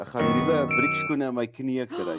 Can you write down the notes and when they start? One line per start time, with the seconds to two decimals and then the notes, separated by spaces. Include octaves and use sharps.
0.19 F#2 D#3 B3 C#6
0.71 E6 C#7 D7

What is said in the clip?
Ek gaan nuwe briekskoene in my knieë kry.